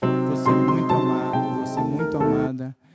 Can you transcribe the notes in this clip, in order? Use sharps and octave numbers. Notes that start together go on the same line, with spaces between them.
C3 F#3 C4 D#4
C3 F#3 C4 D#4 C6
C6
C3 F#3 C4 D#4 A5
C3 F#3 C4 D#4 G5
D#2 D#3 A3 A5
A#4
D#2 D#3 A3 A4